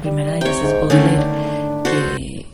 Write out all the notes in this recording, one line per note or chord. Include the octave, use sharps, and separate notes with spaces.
G3
C3 C#5 G5
G#2
D3 D#3 A3 C#4
D4
F#4 A4 C5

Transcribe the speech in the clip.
primera de ellas es Baudelaire, que